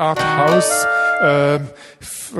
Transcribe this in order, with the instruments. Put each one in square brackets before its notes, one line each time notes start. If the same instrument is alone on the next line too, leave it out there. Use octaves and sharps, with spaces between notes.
[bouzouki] D#3 D4 [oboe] F#4
[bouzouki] D#4 A4 D5
[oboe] F5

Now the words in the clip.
Art Hausfrau äh, F-